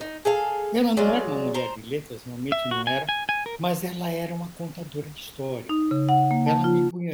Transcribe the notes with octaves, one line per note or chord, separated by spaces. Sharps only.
D#4
G#4 A4 F5
F#3 G#3 D5 F5
C5 A#5
E5
F#4
G#5
G#5
G#5
A#4
D#4
C#3
F#5
A#3
A5
F4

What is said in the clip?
ela. Ela não era uma mulher de letras, realmente não era, mas ela era uma contadora de história. Ela me punha,